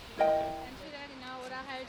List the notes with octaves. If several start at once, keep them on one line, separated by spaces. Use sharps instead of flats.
E4 A#4 D#5 G5